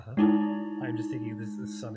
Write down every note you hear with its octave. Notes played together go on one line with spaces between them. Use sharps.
G#3 D#4 E4